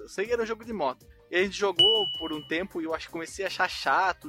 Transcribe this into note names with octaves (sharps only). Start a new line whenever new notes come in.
F#7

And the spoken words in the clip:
Eu sei que era um jogo de moto. E a gente jogou por um tempo e eu acho que comecei a achar chato